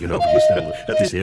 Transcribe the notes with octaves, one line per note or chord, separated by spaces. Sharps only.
F5
D#5
D#5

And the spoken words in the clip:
tegenovergestelde. Het is,